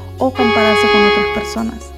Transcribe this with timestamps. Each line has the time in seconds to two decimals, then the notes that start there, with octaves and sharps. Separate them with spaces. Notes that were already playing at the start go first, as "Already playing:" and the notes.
0.36 G#4 C#6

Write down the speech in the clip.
o compararse con otras personas.